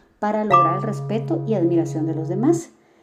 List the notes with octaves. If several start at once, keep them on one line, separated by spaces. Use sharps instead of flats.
C#3 F5 A#5 D6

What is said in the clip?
para lograr el respeto y admiración de los demás.